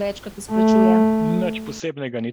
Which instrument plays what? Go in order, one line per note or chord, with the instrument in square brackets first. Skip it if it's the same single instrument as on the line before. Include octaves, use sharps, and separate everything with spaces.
[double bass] A3